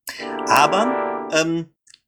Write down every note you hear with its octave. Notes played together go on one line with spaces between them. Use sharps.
B2 D3 A#3 D4 E4 G4